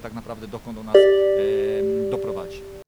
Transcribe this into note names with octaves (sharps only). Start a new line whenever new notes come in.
G4 D5